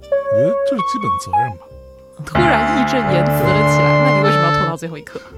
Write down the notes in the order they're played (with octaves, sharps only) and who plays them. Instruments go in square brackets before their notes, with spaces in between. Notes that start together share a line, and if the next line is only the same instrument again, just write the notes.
[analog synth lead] C#5
C#6
C#6
G#5
[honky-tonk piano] D2
[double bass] D3 D4
[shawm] C6
A4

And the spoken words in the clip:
我觉得这是基本责任吧。突然义正言辞了起来，那你为什么要拖到最后一刻？